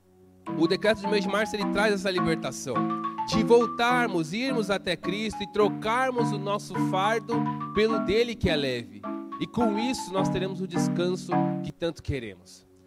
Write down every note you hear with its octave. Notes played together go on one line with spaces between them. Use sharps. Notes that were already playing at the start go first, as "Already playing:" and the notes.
D3 F#3 A3 E4 B5
C#6
B5
F#3 B3 E4 A5
G#5
G#5
F#3 B3 E4 B5
E3 A3 E4 C#6
E3 A3 E4 C#6
D6
C#6
A5
E3 B3 E4 C#6
D6
E3 B3 E4 C#6
E3 G#3 D4
E3 G#3 D4 C#6
G#5
D3 A3 D4
D3 A3 D4
D3 A3 D4 B5
C#6
D3 A3 D4 B5
B5
D6
C#6
G#3 B3 D4 C#6
G#3 B3 D4
G#3 C#4 E4 D6
C#6
G#3 C#4 E4 A5
A5
G#5
A5
D3 F#3 B3 D4 G#5
D3 F#3 B3 D4
D3 F#3 C#4 E4 F#5